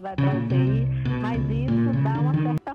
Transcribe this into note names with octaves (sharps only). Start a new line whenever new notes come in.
C#3
A#2
C3
C2
B2
C#2
A#2
C#3
D3
D#3